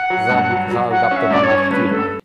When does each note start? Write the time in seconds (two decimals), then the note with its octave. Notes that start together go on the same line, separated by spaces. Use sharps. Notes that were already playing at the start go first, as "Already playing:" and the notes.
Already playing: F#5
0.10 F#3
0.30 G2
0.50 F#3
0.71 F#3
0.91 F#3 F#5
1.06 F#5
1.11 C#4
1.17 E5
1.31 G2 D5
1.44 C#5
1.51 C#4
1.59 C#5
1.71 G2 B4
1.91 G2 A4